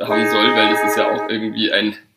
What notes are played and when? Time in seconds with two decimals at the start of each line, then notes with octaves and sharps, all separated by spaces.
0.08 D#4 G#4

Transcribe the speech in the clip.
haben soll, weil das ist ja auch irgendwie ein,